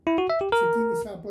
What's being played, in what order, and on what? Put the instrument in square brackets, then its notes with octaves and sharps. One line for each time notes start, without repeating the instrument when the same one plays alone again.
[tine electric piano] E4
F#4
E5
G4
A#4